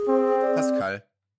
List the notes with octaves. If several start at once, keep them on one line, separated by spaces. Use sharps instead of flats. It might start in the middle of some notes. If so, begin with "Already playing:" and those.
Already playing: G#4
C4
D5